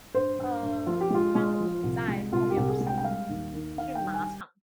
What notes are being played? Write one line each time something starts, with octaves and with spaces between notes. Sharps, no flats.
G2 C5
G2
G2
F3 F4
G4
G#3 F4
G#3
F3
C2
G#3
C2 F4
G4
C2
G#4
G#3
G5
G5
G3 F5
D#2
D#3
D#3 F5
G5
G3
G#5